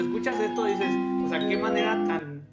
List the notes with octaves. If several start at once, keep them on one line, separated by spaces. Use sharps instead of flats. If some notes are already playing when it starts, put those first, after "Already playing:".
Already playing: B3 F4
G#5
G#5
G5
G5
G3 C4 F4
D#5
G#4
B4
F5
G#3 D4 F4 G5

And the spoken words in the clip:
escuchas esto, dices, o sea, qué manera tan